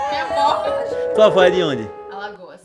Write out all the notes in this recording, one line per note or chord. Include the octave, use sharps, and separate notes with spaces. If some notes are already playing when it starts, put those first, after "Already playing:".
Already playing: G#5
G#5
E5
D#5
C#5
B4
A4
G#4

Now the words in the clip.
minha avó. Lógico. Tua avó é de onde? Alagoas.